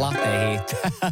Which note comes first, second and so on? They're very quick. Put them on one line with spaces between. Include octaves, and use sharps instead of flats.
F4 G4 C#5 E5